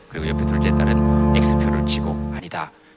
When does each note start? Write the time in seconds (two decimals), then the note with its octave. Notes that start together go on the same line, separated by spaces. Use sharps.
0.15 D2 F3